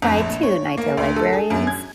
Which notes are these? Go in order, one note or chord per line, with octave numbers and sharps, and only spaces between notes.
F2
A#1
C#5
A#3
D2
A4
G#4
F#2
G#6